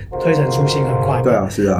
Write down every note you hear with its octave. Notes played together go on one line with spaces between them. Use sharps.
F2 G#2 F4 F#4 A#4 C5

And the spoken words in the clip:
推陈出新很快嘛。对啊，是啊。